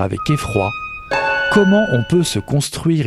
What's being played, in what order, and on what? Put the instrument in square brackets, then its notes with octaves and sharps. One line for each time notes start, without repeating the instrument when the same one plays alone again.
[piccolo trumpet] D#6
[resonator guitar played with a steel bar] C#5 A5 [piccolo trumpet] F#6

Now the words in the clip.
avec effroi comment on peut se construire